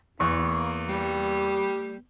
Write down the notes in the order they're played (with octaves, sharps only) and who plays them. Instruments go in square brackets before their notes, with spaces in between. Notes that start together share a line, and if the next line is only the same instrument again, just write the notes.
[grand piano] E2 C#6
[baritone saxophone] G3